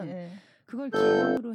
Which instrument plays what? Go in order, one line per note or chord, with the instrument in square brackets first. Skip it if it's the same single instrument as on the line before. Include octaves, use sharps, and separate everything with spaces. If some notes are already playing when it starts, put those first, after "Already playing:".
[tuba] G1 [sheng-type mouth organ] A4 G6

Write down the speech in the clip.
국거리, 네. 그걸 기본으로